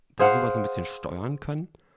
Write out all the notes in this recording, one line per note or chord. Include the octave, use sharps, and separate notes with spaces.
G#4 C5 F5 F#5